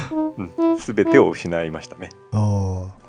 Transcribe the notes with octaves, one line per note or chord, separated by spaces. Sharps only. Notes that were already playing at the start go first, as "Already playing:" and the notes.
D#4
E4
E4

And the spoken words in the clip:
うん、全てを失いましたね。